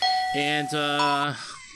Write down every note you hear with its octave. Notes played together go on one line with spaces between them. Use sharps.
F#5
B5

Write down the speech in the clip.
And uh